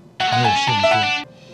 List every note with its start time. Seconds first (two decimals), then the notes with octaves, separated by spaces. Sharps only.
0.20 F#3 F#5
0.28 A3
0.32 G#3 F#5
0.44 A3 G#5
0.55 C#4
0.67 D4 A5
0.79 D4 E5
0.91 E4 F#5
1.04 D4